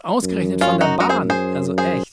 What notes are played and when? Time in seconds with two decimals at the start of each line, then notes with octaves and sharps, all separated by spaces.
0.23 F#2
0.61 C#4 F4
0.81 D#4 F#4
1.00 F#2 F#4 A#4
1.09 G#4 C5
1.30 G#4 C5
1.78 G#4 C5